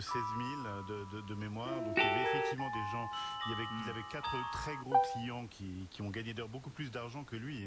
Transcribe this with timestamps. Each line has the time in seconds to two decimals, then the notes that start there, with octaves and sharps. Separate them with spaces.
0.07 B5 D6 E6
1.65 E4 F4 E5
1.97 F#4 G4 A4
2.24 A#4 A#5 G#6
2.58 G#5 A6
2.73 C6
3.13 E6 F#7
3.40 D6 D#6 A#6 F#7
4.23 A5 A#5 D#6 G#6
4.43 C#6
4.92 B4 G5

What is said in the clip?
16 000 de, de, de, mémoire. Donc il y avait effectivement des gens. Il y avait, il mm. avait quatre très gros clients qui, qui ont gagné d'ailleurs beaucoup plus d'argent que lui,